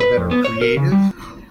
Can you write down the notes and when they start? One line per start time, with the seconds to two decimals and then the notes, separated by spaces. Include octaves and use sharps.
0.01 B4
0.17 F2
0.31 B3
0.44 C#5
0.61 A#4
0.77 C#3
0.92 G3